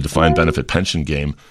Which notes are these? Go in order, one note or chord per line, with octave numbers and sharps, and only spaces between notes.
E4
F5
F#4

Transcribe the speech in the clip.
defined benefit pension game.